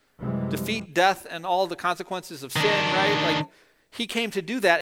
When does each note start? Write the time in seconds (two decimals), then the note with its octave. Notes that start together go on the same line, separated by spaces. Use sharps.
0.20 F#2 C3 E3 F3 G3 G#3
2.56 D#3 D4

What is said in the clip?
defeat death and all the consequences of sin, right? Like, he came to do that.